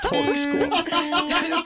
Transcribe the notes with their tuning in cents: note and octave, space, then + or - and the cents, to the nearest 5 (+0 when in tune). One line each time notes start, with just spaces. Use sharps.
D4 -45
D4 +30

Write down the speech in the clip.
Torkskåp? Hur